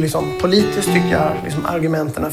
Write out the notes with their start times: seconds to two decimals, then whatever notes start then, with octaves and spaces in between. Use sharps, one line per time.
0.20 F#4
0.59 D3 F#4
0.85 C3 F3 F#4 G4 A#4
1.52 D4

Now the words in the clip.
liksom, politiskt tycker jag liksom, argumenten